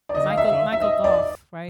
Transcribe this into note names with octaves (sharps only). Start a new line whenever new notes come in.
D5
D#5
F5
E5
E5
D#5
D5